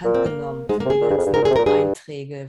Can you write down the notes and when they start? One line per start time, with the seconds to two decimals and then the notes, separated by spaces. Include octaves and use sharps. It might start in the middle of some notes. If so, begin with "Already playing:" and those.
0.04 A#2
0.14 C4
0.26 A#3
0.69 G#2 G#3
0.80 A#3
0.85 C3
0.90 G#4
1.01 A#2
1.10 G2
1.17 F2
1.26 G2
1.34 G#2 A#4
1.42 A#2
1.45 C3 G#4
1.56 A#2 A#4
1.66 G2 G#4